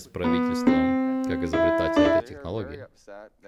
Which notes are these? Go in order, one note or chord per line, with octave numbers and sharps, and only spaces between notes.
B3
C4
E4
D4
E4